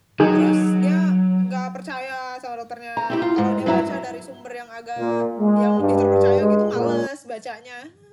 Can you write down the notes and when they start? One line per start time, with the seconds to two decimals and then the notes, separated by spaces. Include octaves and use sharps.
0.20 D#3 F#3 D#4 G#4
2.97 A#5
3.10 C4 E4 G4
3.22 F4
3.38 G#2
3.66 G2 F#3 E4 A#5
4.98 A#2
5.39 G#3
5.79 G2
6.40 G#3
6.73 A#2